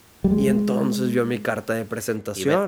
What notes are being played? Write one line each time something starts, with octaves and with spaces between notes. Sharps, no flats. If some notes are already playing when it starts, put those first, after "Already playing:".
G3
G#3